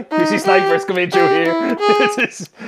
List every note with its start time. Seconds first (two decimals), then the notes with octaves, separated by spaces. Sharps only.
0.12 D#4
0.45 G4
1.13 G4
1.47 E4
1.80 G#4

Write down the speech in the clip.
If you see snipers coming through here, it's just,